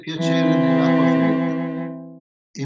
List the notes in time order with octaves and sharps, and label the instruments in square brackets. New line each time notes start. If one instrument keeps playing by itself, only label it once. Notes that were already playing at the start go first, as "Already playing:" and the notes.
[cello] E3 C4